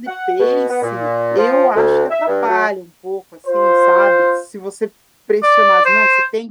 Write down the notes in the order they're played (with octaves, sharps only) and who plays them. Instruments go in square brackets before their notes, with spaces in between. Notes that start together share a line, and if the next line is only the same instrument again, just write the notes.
[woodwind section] F#5
B2
B3
A#2
F3
D2
E5
G2
F#3
[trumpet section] F4 C5
[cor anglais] D5
C5